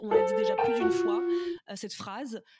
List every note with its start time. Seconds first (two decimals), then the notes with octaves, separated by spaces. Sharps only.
0.11 A4 C5
0.58 A#4 G5 A5 E7
0.80 F4 F#4